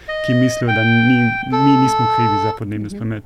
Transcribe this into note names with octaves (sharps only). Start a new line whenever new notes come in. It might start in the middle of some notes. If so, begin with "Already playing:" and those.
D#5
G5
A4